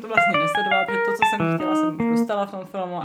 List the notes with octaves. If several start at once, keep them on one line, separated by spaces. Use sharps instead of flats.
F5
D5
G#5
F5
A#4
A5
E3
D#4
A#3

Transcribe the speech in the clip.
to vlastně nesledovala, protože to, co jsem chtěla, jsem už dostala v tom filmu a